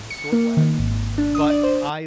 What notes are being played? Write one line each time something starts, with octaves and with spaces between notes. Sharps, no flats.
C#7
A#3
D#3
G#1
D4
D#6
D5
C5